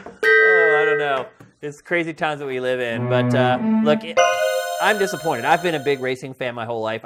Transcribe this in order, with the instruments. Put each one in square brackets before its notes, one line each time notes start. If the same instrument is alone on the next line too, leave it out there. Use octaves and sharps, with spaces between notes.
[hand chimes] A4 G6 A#6 B6
[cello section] B2
A3
[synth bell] C5 D#5 F5 F#6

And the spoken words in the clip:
Oh, I don't know. It's crazy times that we live in. But uh, look, it, I'm disappointed. I've been a big racing fan my whole life.